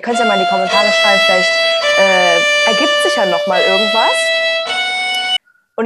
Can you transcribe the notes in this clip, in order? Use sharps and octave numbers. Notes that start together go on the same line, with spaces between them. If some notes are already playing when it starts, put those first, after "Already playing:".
F5
E5
D5
E5
F#5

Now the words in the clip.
könnt es ja mal in die Kommentare schreiben, vielleicht äh, ergibt sich ja noch mal irgendwas. Und